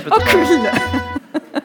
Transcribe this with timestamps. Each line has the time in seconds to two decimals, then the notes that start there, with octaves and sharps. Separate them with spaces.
0.19 F2 B3 B4